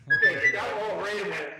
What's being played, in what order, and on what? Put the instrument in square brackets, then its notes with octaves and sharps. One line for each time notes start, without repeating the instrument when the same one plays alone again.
[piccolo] G#6
A6
B6